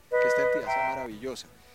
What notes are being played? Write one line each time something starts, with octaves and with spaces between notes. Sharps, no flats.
B4 D#5
E5 G5 A#5 C6